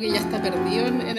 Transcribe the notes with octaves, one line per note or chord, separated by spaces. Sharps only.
F4
D#2 C#3 F3 E4
F#4
G4
F#4
D#2 C#3 F3 F#4
A#4
F3